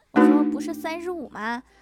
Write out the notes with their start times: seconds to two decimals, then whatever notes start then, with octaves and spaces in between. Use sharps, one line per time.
0.16 A3 D4 D#4 F#4 B4